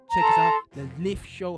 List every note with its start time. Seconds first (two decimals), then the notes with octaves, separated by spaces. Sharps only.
0.09 A#5
0.14 A5
0.18 A4
0.22 C6